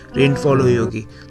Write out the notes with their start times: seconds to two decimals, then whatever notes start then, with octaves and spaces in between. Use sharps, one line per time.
0.15 F3 B3
0.47 G1 B2 F#3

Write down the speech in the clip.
रेनफॉल हुई होगी